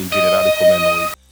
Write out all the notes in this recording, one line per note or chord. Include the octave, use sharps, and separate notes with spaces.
D#5